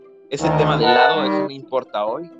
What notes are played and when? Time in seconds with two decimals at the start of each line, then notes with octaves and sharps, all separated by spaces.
0.39 D2 D#3
0.81 A#4 B4 D#5 F#5 A5
1.13 D#3 G3